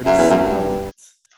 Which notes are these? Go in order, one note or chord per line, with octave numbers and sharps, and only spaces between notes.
F#2 E5
E2
F#2
G2